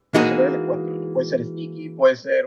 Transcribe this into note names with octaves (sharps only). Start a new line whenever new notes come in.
E3 G#3 A#3 D#4 F#4 G#4